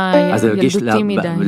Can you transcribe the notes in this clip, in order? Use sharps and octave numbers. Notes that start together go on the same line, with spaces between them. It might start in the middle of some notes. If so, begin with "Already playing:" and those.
D4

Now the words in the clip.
ילדותי מדי.